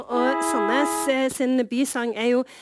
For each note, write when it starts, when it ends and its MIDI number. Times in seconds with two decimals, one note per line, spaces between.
0.13 1.08 64
0.13 1.08 68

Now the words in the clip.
Og Sandnes eh, sin bysang er jo